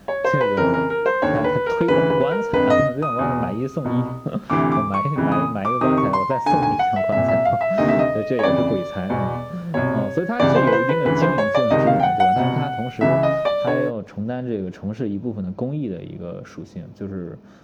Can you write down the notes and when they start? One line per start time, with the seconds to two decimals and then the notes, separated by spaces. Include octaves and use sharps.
0.08 C#5
0.24 C5
0.41 B4
0.57 F2 C#3 E3 A#4
0.74 A#4
0.90 A#4
1.06 C5
1.22 D#2 D3 C#5
1.44 B4
1.66 A#4
1.88 D2 C#3 E3 B4
2.10 B4
2.31 A#4
2.54 F2 D3 B4
2.70 D#5
3.02 D#6
3.19 E2 B2
3.84 C2 B2
4.50 D2 C3 E3 D6
4.72 D6
4.94 C#6
5.16 F2 C#3 E3
5.32 D#6
5.65 D6
5.81 F2 C3 D#3 D#6
5.97 C#6
6.13 C6
6.30 A#5
6.46 D#2 D3 G#5
6.63 G#5
6.79 F#5
6.96 E5
7.12 C2 A#2 E5
7.28 E5
7.45 F5
7.61 E5
7.78 D2 C3 D#3 D#5
7.89 E5
7.99 D#5
8.39 C#5
8.43 F2 C#3 E3 D5
9.09 E2 B2
9.74 C2 B2 C#5
10.39 C#2 C3 E3 D5
10.56 C5
10.67 B4
10.72 C5
10.89 B4
11.05 D2 C#3 E3 B4
11.22 C5
11.38 C#5
11.55 D5
11.70 C#2 C3 D#3 D#5
11.87 F5
12.00 G5
12.03 F#5
12.20 F#5
12.36 C2 B2
13.01 C#2 C#3 E3 E5
13.23 D#5
13.45 D5
13.67 D3 C#5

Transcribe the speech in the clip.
这个。他他推广棺材啊， 推广棺材买一送一，买一买买一个棺材，我再送你一箱棺材啊，所以这也是鬼才啊，嗯，所以他是有一定的经营性职能，对吧？但是他同时他要承担这个城市一部分的公益的一个属性，就是，